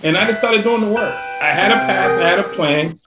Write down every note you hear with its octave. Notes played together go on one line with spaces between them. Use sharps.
E5 F#6 B6
B4 G5 F#6 E7
C3
G#4 A#4